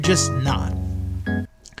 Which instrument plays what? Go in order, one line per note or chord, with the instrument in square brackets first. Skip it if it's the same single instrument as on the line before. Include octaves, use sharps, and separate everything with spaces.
[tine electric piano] F#2 C#3 E4 D5 D#6 A#6
C#2 F#2
F#2 G#3 B3 G#6